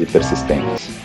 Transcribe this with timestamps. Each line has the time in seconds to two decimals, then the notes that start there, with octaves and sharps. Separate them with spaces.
0.18 C2
0.55 A#2 F#3 C#4 F#4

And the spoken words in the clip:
e persistentes.